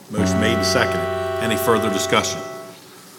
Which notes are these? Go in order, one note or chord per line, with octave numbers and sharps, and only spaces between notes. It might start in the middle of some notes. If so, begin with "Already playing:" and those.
F#2 F#4 G4 E5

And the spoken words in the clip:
Motion made and seconded. Any further discussion?